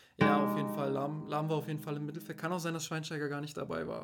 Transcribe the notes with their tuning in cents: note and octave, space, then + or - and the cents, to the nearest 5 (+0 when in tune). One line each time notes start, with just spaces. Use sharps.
G#3 -15 D#4 +0 G4 -35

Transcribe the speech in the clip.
Ja, auf jeden Fall. Lahm, Lahm war auf jeden Fall im Mittelfeld. Kann auch sein, dass Schweinsteiger gar nicht dabei war.